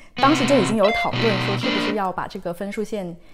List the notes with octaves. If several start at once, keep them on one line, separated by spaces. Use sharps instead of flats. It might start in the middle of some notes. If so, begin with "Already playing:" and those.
C3 B3
E5 F5
B2 G3
A#3 D4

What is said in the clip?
当时就已经有讨论说，是不是要把这个分数线